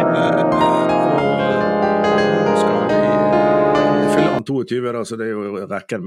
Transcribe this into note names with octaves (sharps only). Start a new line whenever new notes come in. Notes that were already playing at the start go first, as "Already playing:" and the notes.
Already playing: C3 F3 A#3 D#4
C6
A#5
G#5
G2 F3 G#3 F5
C5
C5
D5
G4
G#4
G4
G#4
A#4
D2 D3 G#3 D#4
F4
D4
F4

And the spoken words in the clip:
Og, Eh, og, og nå skal han i, eh, Fyller han 22, da, så det er jo rekken